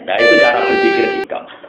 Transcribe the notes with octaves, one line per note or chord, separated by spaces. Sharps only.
D5
G4